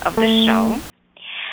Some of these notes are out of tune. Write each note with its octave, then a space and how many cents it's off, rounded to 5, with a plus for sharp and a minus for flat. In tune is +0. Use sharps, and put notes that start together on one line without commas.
A3 +25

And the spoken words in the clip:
of the show.